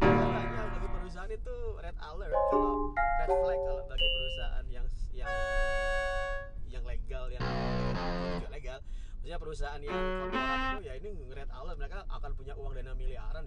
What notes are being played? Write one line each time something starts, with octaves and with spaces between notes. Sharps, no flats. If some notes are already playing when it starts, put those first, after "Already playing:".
G#1 A#2 G3
C5 C#5 D#5 G#5 C6
D4 G4 G#4 G#5 C6
F5 G#5 F6 A#6 C7
G4 C#5 F#5 A5
C5 F7 F#7
C#5 F#5
B1
F2
F#3
C4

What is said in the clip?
Ya nggak banyak. Bagi perusahaan itu red alert kalau red flag kalau bagi perusahaan yang yang yang legal yang bukan yang legal ini, ini juga legal. Maksudnya perusahaan yang korporat itu ya ini red alert mereka akan punya uang dana miliaran